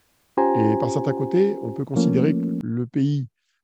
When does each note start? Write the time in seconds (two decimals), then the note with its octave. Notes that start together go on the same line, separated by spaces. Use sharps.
0.37 C#4 F4 G4 C5 G#5 A#5
1.96 F3 A3 A#3 C#4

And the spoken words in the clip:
Et par certains côtés, on peut considérer que le pays